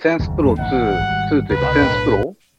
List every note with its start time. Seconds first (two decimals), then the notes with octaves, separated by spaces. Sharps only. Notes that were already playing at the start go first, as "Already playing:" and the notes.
0.19 F#1 D#2
0.58 A1 G#2 B2 F#5
0.99 G#1 G3
1.51 C#2 C3 B4
1.82 B1 A2 D4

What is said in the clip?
センスプロ2、うん、2というかセンスプロ？